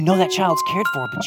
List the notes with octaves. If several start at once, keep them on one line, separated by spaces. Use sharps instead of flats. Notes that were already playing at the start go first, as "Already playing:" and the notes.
F#4
C6
F6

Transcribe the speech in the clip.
know that child's cared for, but